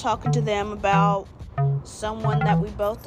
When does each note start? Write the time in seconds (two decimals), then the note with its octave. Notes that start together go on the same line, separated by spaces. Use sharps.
0.26 D3
0.93 E3
1.58 C#3
2.24 C#3
2.33 D3
2.41 D#3
2.49 E3